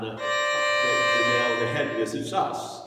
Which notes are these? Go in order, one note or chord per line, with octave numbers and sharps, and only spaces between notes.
C5 D5 A#6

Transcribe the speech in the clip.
the, uh, the, the nail on the head because it's us.